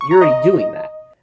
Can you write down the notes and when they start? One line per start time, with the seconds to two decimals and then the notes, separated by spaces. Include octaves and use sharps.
0.01 C#6
0.11 A#5
0.21 D#5
0.32 D#5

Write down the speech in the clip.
You're already doing that.